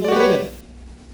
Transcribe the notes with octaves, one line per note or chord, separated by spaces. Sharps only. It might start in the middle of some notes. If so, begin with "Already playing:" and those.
F#4 G4 B4 C#5 D5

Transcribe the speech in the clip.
believe in it.